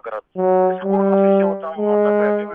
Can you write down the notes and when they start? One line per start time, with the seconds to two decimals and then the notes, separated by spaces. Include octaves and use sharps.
0.37 F#3
0.85 G3
1.79 G#3